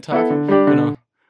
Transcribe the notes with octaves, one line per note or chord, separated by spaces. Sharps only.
B3 E4 A4
D3
G3 D4 G4 D5
D3